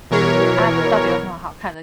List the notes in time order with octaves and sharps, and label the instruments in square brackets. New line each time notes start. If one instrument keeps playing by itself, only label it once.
[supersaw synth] B2 E3 A#4 C#5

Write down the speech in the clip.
对对对对对，啊，到底有什么好看的？